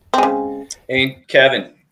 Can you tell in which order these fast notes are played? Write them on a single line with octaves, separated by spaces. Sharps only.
C4 G#3 C#3